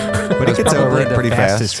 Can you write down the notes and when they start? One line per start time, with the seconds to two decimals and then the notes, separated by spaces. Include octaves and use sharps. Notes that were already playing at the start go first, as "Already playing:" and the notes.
Already playing: G#2 G#3 B3 E5
0.08 D5
0.31 B4
0.54 C#5
0.76 G#2 G#3 B3 D5
1.05 D5